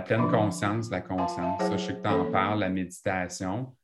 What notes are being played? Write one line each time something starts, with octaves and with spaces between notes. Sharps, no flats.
D3 F3 D4 B4 E5 B5
F4
F4 B4 F5 G#5 A5 C6
E5 F5 A5
F#3 E4 G#4 C5 C#5 F#5
E3 A#3 C#4 A4 C5 C#5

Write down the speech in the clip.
pleine conscience, la conscience. Ça, je sais que tu en parles, la méditation.